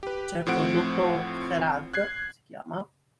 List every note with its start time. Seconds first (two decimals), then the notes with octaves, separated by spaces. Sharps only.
0.03 G4 B4
0.46 A2 F3 C4 F#5 D7
1.94 F#6 G#6 C7